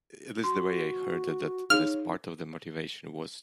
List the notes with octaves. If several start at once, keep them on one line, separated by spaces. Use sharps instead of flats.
F#4 C6
D#4 G#4 C#5 F5 F6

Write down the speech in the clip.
at least the way I heard it, that at least part of the motivation was